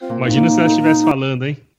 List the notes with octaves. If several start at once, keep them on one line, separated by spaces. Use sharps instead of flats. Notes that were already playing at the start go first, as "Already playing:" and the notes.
Already playing: C4 F4
A#2
D#4
A#3